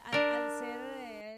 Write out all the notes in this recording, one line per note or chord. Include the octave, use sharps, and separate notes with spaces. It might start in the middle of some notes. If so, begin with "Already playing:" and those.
D4 A#4